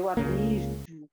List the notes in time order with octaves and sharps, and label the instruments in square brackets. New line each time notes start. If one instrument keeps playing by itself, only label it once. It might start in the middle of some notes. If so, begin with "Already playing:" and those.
[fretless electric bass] C#2 C#3 A#3